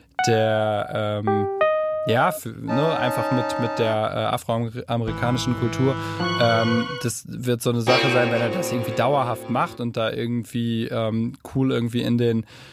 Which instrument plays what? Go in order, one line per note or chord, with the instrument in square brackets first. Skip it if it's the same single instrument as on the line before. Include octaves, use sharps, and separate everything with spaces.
[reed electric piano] F#5
G4
D#5
[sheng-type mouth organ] C#4 D#4 A5
[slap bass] G#1 [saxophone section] E3
[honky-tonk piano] F3 [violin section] B4 C#6 F#6
[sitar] A2 C4 F#4